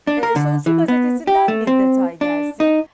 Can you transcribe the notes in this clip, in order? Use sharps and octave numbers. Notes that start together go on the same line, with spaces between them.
D4
A#4
D3
E3
B3
G4
A3
C4
D4
D#4